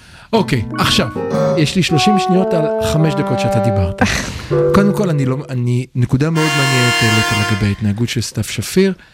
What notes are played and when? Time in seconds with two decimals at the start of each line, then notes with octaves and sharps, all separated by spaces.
0.36 B2 A3
0.72 D#4 C#6 F#6
1.15 C4 G4 G#4 A#4
1.31 D#2 G#2 C#3 G3 A3 C#6
1.90 F#4
2.35 A3
2.99 G3
4.50 D3 F4 G4 B4
6.35 D#3 F4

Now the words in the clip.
אוקיי, עכשיו, יש לי 30 שניות על חמש דקות שאתה דיברת. קודם כל, אני לא, אני, נקודה מאוד מעניינת העלית לגבי ההתנהגות של סתיו שפיר.